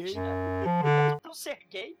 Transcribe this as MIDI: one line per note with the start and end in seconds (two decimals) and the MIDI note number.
0.14 0.65 42
0.65 0.78 53
0.83 1.11 50